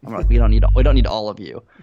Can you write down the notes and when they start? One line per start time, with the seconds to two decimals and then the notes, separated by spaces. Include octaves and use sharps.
0.23 G1